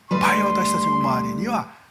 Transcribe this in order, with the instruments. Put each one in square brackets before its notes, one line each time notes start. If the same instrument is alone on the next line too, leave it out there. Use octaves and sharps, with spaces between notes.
[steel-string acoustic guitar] D2 G3 B4 [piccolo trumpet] C6